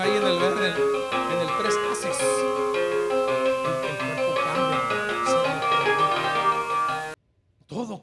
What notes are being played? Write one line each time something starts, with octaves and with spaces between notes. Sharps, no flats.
C#3 C4
C4
C#3
G#3
C#3
C4
A#2 C4
C4
A#2
G#3
A#2
C4
C#4
C#3 C4
C4
C#3
F3
C#3
C4
C3 C4
C4
C3
G3
C3
C4
A#2 C#4
C4
A#2
G#3
A#2
C4
D#3 C#4
A#3
A#4
D#3 G#4
G3 G4
D#3 F4
G4
A#3
A#3
D#3
D#3